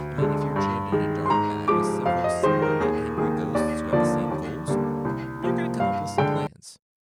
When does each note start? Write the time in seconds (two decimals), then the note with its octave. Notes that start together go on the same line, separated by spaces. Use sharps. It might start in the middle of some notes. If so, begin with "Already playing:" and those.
Already playing: D2
0.18 D3 G#3
0.56 G2
0.92 D#3 G#3
1.26 C6
1.30 G#2 A#5
1.68 F3 G#3 D6
2.06 F2 F5
2.24 D#5
2.43 D#3 G#3 C5
2.62 A#4
2.80 D#2 G#4
3.18 D#3 A#3 G#4
3.55 D#2 D5
3.93 D3 F3 A#3 D5
4.30 D#2
4.68 D3 G3 A#3
5.05 C2
5.43 C3 F3 A#3
5.80 G2 F5
6.18 D3 G#3 G5